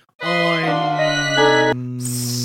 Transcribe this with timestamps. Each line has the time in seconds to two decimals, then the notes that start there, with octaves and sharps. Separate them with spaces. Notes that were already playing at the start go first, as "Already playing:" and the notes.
0.21 B4 D#5 C6
0.63 D4 F#4 F5 C6
0.99 D#5 F#6 B6
1.37 D4 D#4 A4 G#5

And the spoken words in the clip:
on.